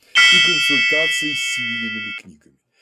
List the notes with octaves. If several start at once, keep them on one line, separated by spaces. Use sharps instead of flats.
F6 B6 C#7 E7 G7